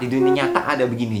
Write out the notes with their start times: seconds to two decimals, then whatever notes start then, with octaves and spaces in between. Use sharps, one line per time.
0.19 F#4
0.42 F4